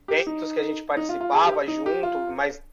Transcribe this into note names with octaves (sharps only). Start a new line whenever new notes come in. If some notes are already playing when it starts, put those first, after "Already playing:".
G4
D#4
D#4
F4
F4
G#4
G4
D#4
G4
F4